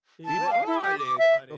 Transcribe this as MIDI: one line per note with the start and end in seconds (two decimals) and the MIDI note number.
0.24 0.49 81
0.52 0.63 77
0.67 0.80 64
0.81 0.96 67
0.98 1.16 86
1.18 1.34 76